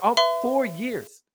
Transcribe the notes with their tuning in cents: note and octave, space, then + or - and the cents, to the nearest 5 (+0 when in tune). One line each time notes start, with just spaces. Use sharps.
B4 +0 E5 +25 C6 -45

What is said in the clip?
oh, four years.